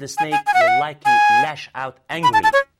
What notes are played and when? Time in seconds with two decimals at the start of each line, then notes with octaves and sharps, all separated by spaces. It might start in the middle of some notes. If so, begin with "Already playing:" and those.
0.18 G#5
0.32 G#5
0.47 G#5
0.54 F#5
0.61 E5
0.68 F#5
1.05 G#5
2.23 B5
2.33 A5
2.44 A5
2.53 C#5